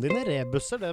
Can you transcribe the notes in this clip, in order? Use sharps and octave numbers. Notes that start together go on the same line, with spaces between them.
C5